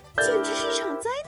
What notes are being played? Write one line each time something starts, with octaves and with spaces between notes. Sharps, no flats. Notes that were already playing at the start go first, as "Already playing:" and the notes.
A3 D4 E4 G4 A#4 G6 A6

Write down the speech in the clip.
简直是一场灾